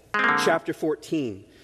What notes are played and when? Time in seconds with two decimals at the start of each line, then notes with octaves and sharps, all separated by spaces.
0.14 G#3
0.19 C4
0.24 A#3
0.29 D3